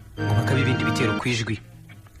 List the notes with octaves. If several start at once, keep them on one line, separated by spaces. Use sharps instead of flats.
G#2 D#3 A#3 G6
F6
D6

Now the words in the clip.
ngo bakabe ibindi bitero ku ijwi.